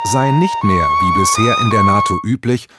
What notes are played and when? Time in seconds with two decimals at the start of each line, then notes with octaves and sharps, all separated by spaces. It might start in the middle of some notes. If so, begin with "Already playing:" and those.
Already playing: A#5
0.64 C#6
1.38 D#6
1.73 C#6